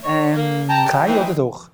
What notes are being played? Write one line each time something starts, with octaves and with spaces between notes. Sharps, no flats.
C#5
A#3
G5 A5 A#5
G4
E3 C4 D#4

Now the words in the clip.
Ähm, keine oder doch?